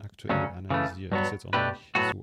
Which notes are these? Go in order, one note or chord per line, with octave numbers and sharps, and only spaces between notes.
D2 C#3 F#3 C#4
C#3 E3 A3
G2 F#3 B3
B2 A3 D4 G4 B4
A2 F#3 B3 F#4